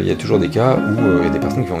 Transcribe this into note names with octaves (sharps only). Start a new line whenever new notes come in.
D#2
D#3 C#4 F4
D#3
G#3 C#4 F4
D#3 C#4
C#4
G#3 D#4 G#4
G#2 F4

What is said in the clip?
il y a toujours des cas où il y a des personnes qui vont